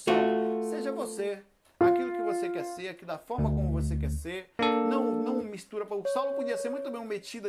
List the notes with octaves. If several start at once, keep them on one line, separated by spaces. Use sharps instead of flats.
A3 F4 F#4
F4
D2
A#3 D4 A4
C#5